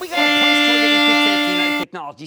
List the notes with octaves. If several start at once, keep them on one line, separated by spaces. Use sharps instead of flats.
D4 F5